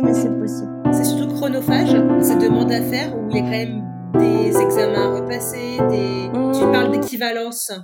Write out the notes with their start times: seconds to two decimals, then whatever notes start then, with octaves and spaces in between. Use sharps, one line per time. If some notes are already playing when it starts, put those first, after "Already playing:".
0.03 B2 C4 E4
0.85 B2 D4
1.68 B2 D4
1.88 C4 E4
2.09 D4 F4
2.29 D4 F4
2.50 B2
3.33 B2
4.14 B2 E4 G4
4.34 F4 A4
4.55 G4 B4
4.76 A4 C5
4.96 B2 G4 B4
5.78 B2 A4 C5
6.61 A2 G4 B4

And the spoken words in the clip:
mais c'est possible. C'est surtout chronophage, ces demandes à faire où il y a quand même des examens à repasser, des... Tu mmh. parles d'équivalence.